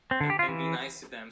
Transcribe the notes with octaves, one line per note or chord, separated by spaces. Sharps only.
C4
D3
G4
F4
E3